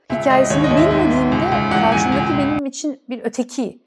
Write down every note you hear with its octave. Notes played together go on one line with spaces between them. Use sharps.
C#2 E5
C#2 D#5
D#2 C#5
D#5
D#2
E5
G#2
G#2
C#2
C#2
E2 F#5
E2 G#5
C#2
C#2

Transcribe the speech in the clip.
Hikayesini bilmediğimde karşımdaki benim için bir öteki.